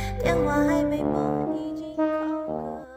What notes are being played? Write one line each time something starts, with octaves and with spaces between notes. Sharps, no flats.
B4
D4
D2
D#4
D#4
D#2